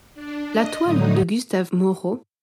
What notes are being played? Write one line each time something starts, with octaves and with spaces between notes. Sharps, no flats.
D4
D#5
A2 D3 F#3 D#4